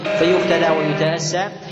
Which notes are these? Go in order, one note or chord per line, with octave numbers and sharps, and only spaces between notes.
G3 D#5